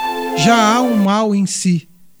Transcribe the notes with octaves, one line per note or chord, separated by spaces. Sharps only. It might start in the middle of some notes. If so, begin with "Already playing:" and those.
Already playing: C4 F4 A4 A5
F5
D5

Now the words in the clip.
Já há um mal em si.